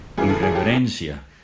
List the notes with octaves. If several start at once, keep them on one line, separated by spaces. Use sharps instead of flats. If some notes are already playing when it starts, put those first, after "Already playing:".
F#2 C#3 E3 G#4
A4
G#4
G4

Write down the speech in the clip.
y reverencia,